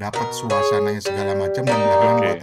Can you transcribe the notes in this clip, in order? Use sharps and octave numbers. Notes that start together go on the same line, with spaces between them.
B2 A#4
G#4 C#5
G3
G3 A#3 D#4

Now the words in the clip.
dapat suasananya segala macam dan belakangan gua Oke.